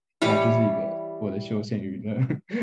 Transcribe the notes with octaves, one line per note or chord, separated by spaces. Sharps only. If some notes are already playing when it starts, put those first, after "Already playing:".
E3 G3 C#5 D6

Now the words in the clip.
然后就是一个我的休闲娱乐。